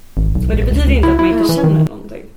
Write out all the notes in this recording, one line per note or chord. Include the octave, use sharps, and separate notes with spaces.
G#1
B1
A1
C#2
C#2
E4
E4
E3
D#3